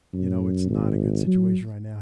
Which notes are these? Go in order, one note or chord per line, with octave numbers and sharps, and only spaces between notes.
F#2
G#1
F#3